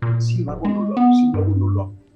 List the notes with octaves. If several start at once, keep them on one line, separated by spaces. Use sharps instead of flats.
A#2
D1
G#3
B3
G2